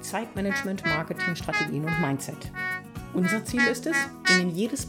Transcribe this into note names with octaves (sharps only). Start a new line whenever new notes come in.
C#4
E4
F#4
G#4
G#4
F#4
E4
C#4
C#4
F#4